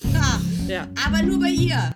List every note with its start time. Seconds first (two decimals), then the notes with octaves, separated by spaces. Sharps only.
0.04 C#2 G#2
0.29 F3
0.59 F#2
1.06 E3 G#3
1.23 C#4
1.57 B2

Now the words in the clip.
Ja. Ja, Aber nur bei ihr